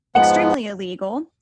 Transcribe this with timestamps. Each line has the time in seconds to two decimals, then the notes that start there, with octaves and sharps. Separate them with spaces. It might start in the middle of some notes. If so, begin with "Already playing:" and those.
0.15 G#2 F3 G#3 B3 F#5